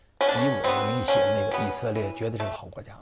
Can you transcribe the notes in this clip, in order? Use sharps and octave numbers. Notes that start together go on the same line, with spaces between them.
D3 C#4
D4
C#4
G3 B3 C4
D3 C#4
G3 B3
E3
A3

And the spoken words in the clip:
以我的名义写那个以色列觉得是个好国家？